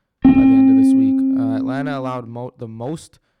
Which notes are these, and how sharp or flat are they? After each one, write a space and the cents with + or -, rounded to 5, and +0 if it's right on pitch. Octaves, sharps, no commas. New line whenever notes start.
C4 +30